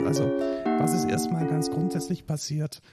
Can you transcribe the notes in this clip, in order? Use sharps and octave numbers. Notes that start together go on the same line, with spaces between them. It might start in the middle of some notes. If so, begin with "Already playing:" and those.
Already playing: C#4 F4 G#4
C#5
E5
A#3 D#4 G4 F#5
C#4 F4 A4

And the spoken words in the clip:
Also, was ist erstmal ganz grundsätzlich passiert?